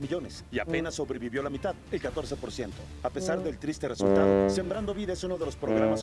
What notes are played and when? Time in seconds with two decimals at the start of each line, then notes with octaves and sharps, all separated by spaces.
0.67 E3
3.16 F#3
4.00 G2
5.66 A2